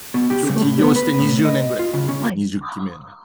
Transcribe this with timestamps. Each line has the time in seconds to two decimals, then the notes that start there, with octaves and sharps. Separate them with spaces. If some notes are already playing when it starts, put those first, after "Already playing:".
0.14 B2
0.30 G4
0.47 C#3
0.62 A2
0.82 B3
0.96 B4
1.19 A2
1.45 D#5
1.79 F4
1.94 C#3
2.09 C#4